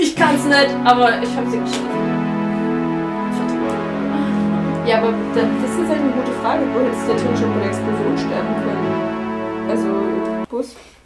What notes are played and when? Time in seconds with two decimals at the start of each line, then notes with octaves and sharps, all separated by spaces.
0.15 C#3 F#3 B3
1.88 E3 G#3 B3 E4 A4
3.61 F#2 E3 G#3 C#4
5.35 A2 F#3 A3 C#4
7.08 G#2 E3 A3 C#4 F#4
8.81 A2 F#3 A3 E4